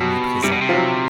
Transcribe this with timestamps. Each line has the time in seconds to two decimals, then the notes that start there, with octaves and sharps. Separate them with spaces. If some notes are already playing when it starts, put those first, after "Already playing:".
Already playing: B2 F#3 G3
0.43 C3 G3
0.52 B2
0.62 C3
0.69 F3
0.74 F#3